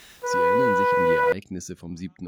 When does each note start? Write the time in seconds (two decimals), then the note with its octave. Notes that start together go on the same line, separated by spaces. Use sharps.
0.25 B4